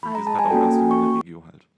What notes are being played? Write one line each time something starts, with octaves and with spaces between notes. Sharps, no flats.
B5
A#5
A5
G#5
A#3 C#4 F#4 A4 G5
C#6